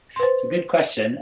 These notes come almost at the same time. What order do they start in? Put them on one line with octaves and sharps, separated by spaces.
C6 B4 C5